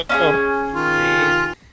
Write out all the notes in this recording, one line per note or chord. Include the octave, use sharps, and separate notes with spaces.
C#4 E4 G#4
D#3 F4